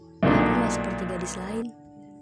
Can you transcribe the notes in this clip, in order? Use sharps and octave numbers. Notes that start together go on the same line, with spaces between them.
B1 A#2 D3 D4 D#4